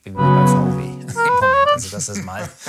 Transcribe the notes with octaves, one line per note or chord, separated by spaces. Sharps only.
C#3 F#3 B3 B4
A#4
B4
C5
C#5
D5